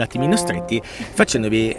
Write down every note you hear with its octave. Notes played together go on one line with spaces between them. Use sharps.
F3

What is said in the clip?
attimino stretti, facendovi